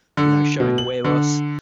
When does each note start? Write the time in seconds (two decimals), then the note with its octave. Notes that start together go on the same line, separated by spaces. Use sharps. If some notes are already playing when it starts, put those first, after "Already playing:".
0.17 D3
0.60 B2
0.78 F#7
1.04 D3